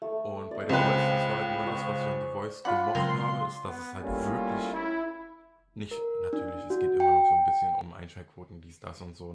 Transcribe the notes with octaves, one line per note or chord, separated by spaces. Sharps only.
A3
D5 D#5
C#2 C4 G#4 B4 C6
C5 D5 C#6
D4 F4 F#5 B5
C#3 F#3 G#3 C4 C#4 A#4 C6
B3
G3 A3 A#3 C#4 E4 F4
E4
A#4
D4
F#4
G5